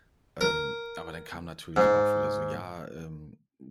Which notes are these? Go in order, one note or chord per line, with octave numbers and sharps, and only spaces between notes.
A#4
G#2